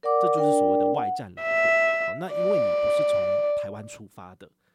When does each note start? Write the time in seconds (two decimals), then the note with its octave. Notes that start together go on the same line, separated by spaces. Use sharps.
0.03 A#4 D5 F#5 D6
0.37 D4 A#4 D5 G5
0.95 F#5
1.42 E5
2.34 D5